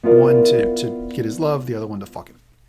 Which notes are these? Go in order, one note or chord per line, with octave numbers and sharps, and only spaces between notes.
B3 E4 F4 A#4 D5